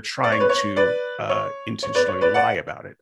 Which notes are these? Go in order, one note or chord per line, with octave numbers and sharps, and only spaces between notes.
D5
C#5
B4
C#5
B4 D5
C#5
C#5
B4 D5
C#5
B4 D5
D5 F#5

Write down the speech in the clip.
trying to uh, intentionally lie about it.